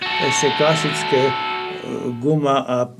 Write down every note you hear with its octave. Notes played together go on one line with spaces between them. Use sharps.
F#4 A4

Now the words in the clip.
ešte klasické e, guma a